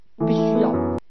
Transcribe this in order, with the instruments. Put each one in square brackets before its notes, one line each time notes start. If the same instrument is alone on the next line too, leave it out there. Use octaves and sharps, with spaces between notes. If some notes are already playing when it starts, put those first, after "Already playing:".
[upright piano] E3 [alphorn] A3
[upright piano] E4
B3
F#2